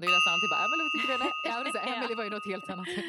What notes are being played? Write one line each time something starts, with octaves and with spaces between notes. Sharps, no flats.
D#6 E7 F7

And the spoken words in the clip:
Det är nästan alltid bara, Emily vad tycker du? Ja, det här, Emily var ju något helt annat